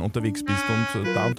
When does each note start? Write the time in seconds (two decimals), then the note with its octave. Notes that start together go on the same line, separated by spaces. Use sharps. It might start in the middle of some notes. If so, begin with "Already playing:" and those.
0.20 D4
0.48 C#4
1.04 F#3 F4 A#4 B4